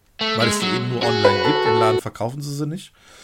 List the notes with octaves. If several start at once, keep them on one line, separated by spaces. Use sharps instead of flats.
A3
G#3
F#3
F#4 G#4
B4
A4
A4